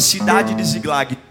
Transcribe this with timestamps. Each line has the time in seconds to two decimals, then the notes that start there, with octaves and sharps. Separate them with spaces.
0.20 G#2
0.30 A3
0.41 A2